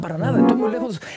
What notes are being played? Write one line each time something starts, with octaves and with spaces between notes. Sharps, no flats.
B2 E3
F#3 A#3 B3 C#4 F4 G#4
G#4 A4 C5 D5
E4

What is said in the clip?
para nada. Estoy muy lejos.